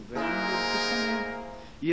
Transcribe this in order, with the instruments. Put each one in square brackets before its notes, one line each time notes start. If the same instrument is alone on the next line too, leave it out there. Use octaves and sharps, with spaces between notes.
[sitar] G#2 E4 G#4 [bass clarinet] A#3 [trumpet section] D#4 C5 G#5 [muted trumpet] A#4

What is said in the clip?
Velho e no Novo Testamento. E